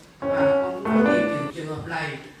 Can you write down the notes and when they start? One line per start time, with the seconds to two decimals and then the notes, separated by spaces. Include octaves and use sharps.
0.22 C#4
0.38 C#4
0.85 A3
0.95 B3
1.06 D4